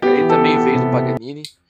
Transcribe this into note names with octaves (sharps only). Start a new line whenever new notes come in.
B3 G4
E3
A4
B3
B3
C3
C3